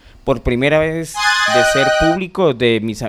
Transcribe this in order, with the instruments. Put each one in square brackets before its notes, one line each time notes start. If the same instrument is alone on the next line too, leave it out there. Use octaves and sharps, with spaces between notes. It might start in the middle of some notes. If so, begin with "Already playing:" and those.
[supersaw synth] G#5 C6 D#6 F#6 G#6 A6
D#5 G5 F#6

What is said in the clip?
por primera vez de ser público de mis...